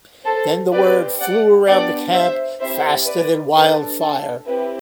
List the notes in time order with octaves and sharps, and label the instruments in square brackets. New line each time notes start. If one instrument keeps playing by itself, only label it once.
[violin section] A4 C5
C4 G4 B4 D5
D5 F#5
B3 D4 G4 D5 F#5
C5 E5
C4 E4 G4 C5 E5
B4 D5
D4 A4 B4
A4
C4 E4 G4 B4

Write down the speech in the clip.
Then the word flew around the camp faster than wildfire.